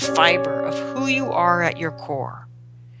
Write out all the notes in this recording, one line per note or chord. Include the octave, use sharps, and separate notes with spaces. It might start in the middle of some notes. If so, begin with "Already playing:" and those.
C#4 G4 C#5 D5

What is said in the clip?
fiber of who you are at your core.